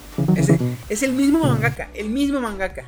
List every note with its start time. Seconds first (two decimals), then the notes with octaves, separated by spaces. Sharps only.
0.18 C#3 E3
0.28 D#3 F#3
0.38 C#3 E3
0.49 C#3 E3
0.60 B2
1.43 A#2 C#3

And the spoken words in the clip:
Ese, es el mismo mangaka, el mismo mangaka.